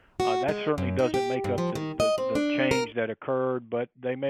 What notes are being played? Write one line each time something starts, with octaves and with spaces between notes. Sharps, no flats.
F#4
G#3
F#2
D#4
G4
G2
F3
D#3
D#5
C4
D4
A#4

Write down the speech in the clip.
Uh, that certainly doesn't make up the, the the change that occurred, but they may